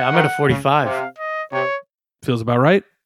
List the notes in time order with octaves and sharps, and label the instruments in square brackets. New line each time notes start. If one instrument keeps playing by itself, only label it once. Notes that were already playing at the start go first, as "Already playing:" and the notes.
Already playing: [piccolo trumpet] F#5
[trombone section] D#3
C#3
[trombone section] C3 [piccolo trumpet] F5
[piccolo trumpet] D#5
[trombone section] C3 [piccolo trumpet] C#5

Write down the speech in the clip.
I'm at a 45. Feels about right.